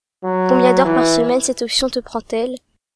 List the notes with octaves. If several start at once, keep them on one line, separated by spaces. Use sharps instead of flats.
F#3
E3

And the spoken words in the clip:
Combien d'heures par semaine cette option te prend-elle?